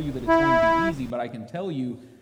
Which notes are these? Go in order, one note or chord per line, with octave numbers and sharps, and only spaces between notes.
E4